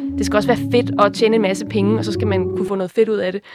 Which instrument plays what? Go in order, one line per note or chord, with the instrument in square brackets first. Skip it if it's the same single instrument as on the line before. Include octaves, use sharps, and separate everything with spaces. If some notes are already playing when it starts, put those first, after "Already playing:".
Already playing: [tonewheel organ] C#4
E2
F#3
D3
A2
F#3
F#3
F#3
F#3 D4
F#3
D4
F#3
A2 D4
F#3 E4
F#3 E4
G2 F#4
G4
F#3 F#4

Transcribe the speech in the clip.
det skal også være fedt at tjene en masse penge, og så skal man kunne få noget fedt ud af det.